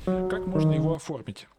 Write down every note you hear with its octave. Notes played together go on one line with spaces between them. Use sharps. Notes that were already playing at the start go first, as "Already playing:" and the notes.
F#3
D#3